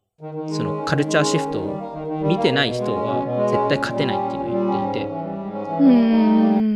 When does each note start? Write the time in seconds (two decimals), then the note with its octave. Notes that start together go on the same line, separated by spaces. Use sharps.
0.21 D#3
0.34 D#3
0.49 G#3
0.64 C#4
0.78 D#3
0.92 D#3
1.07 G#3
1.21 C#4
1.36 D#3
1.50 D#3
1.64 G3
1.79 A#3
1.93 D#3
2.07 D#3
2.21 G3
2.36 A#3
2.50 B2
2.65 B2
2.80 G#3
2.93 C#4
3.08 B2
3.23 B2
3.37 G#3
3.51 C#4
3.66 A#2
3.80 A#2
3.94 G3
4.09 C#4
4.23 A#2
4.37 A#2
4.52 G3
4.66 C#4
4.81 G#2
4.95 C#4
5.09 E3
5.23 G3
5.38 G#2
5.53 C#4
5.67 E3
5.82 G3
5.96 G2
6.10 D#4
6.25 G3
6.39 A#3